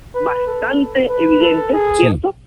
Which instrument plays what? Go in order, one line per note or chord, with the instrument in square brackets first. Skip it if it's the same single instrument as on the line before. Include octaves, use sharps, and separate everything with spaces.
[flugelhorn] B4
A4
B4
A4
G#4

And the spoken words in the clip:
bastante evidentes, Sí. ¿cierto?